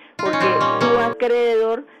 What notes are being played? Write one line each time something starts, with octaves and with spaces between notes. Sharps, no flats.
F4
D#4
C#4
A#2 G3 C4
A#3 C#4
A#3 C#4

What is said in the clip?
porque su acreedor